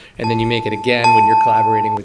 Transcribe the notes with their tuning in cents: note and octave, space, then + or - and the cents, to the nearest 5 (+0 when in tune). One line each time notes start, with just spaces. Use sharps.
A5 -5
A5 +5